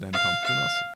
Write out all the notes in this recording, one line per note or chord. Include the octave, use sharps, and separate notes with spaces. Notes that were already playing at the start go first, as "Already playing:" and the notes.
F5
F5